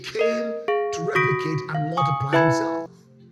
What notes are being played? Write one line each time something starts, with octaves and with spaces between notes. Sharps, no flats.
A#4 D#5
G#4 F5
F#4 C#6 D#6 A#6 B6 D7
F5
G#5 C#6 D#6
E4 B4 E5 G#5 B5 G#6